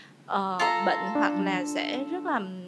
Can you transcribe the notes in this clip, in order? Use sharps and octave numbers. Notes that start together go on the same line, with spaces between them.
F4 A4 A#5
D4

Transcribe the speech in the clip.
uh, bệnh hoặc ừ. là sẽ rất là